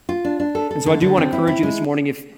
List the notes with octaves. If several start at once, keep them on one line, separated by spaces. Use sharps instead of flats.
F4
D4
D4
A4
A4
D3
D3
C4
E4
E4
G#3